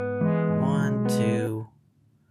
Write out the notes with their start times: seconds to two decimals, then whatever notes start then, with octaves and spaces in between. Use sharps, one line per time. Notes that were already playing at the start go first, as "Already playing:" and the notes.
Already playing: G#2 B3
0.21 E3 G#3
0.49 G#2
0.77 B1
1.06 B3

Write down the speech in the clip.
One, two,